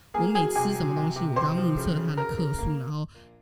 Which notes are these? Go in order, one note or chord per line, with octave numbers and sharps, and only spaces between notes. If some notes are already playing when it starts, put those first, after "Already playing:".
A#3 G#4 G#5
F#3 G#4 G#5
C3 G#4 G#5
F#3
C3
C3
C3 C5 C6
F3
C#3
C#3
C#3 A#4 A#5
C#3
A#3